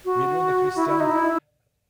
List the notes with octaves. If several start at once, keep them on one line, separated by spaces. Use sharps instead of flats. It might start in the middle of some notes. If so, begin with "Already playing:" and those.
F#4
E4
E4
D#4
E4